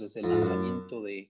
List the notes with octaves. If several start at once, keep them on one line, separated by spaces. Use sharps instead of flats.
F2
G#2
F#2